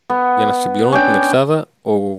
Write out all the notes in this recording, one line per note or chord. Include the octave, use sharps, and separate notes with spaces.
B3
C#4 D4 D5 G5